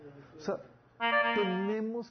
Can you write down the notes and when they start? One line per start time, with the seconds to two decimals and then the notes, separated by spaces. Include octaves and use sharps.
1.01 A#3
1.12 D5
1.23 A#3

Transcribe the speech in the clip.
O sea, tenemos